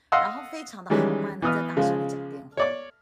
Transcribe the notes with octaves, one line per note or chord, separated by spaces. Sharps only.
D#5 F5 F#5 C6 D#6 E6
D#3 E3 G3 G#3 C#4
E3 B3 D#6 F6
C#3 F3 G#3
C#5 D5 D6